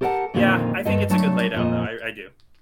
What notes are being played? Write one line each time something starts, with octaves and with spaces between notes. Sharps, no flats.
G4 A4 A#4 C5 F#5 A5
F2 A#2 D3 D#3 A#3 C4
D2 G2 A4 D#5
F#3 A3 D4 A5
F2 A#2 D#5